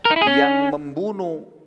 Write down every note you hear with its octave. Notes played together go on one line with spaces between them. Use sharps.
A#4
D#4
E4
G#4
C#4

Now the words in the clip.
yang membunuh